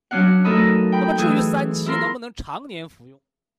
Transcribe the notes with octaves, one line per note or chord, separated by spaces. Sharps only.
F#3 C#4 D4 F5 F#5
A3 D#4 A4 A#4 D#5 B5
G5 B5
E3 A3 G#4
E4 F4 A#4 C6